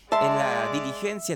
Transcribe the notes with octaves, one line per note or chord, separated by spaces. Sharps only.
G#3 D5 E5 A5 C6